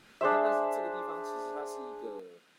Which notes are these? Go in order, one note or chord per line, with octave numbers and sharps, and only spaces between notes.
D4 G#4 C5 E5